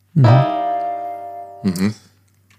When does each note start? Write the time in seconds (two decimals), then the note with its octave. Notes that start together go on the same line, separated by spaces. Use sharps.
0.24 G3 D#4 E4 F5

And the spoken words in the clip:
Mhm. Mhm.